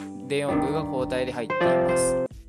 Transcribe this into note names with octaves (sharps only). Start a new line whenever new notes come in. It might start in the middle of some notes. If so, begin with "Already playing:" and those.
Already playing: G2 G3
G2 D#3 G3
C5
C3 F3 D5
C5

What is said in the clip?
デヨングが交代で入っています。